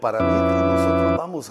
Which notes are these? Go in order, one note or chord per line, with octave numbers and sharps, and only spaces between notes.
F2 C#4 E4 B4 E5 D6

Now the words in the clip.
para mientras nosotros vamos